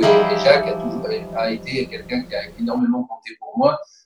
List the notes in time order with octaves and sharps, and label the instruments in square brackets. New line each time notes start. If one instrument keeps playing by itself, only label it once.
[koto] E3 F3 G3 D#4 E4